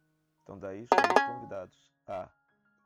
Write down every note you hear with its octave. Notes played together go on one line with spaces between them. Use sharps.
F#3
C#4
F4
F#3
C#4